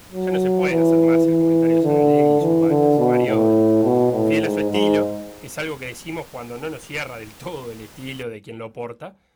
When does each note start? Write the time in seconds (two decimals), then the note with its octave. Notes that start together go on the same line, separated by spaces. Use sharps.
0.12 F#3
0.69 E3
1.26 E3
1.84 D3
2.41 E3
2.70 D3
2.98 B2
3.27 A2
3.84 B2
4.13 A2
4.42 G#2
4.71 G#2